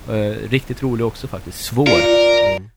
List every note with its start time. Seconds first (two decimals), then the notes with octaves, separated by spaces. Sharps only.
1.87 F4 A#4 D5